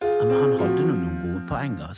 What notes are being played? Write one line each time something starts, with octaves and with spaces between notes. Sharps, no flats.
F4 G#4
C4
F3 F#4